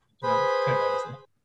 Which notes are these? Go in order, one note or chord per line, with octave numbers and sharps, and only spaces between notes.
G#4 B4 C5 B5